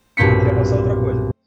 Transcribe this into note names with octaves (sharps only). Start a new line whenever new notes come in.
B1 G2 A#2 C4 B6 C#7